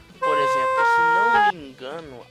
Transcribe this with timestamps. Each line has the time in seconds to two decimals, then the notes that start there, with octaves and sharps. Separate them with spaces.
0.22 C5
0.77 A#4
1.34 G#4